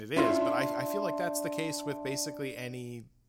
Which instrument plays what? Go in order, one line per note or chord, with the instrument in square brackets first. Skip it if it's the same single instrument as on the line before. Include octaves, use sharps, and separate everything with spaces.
[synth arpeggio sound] C#4 E4 F4 [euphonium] D4 [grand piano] E5 C6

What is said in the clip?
it is but I, I feel like that's the case with basically any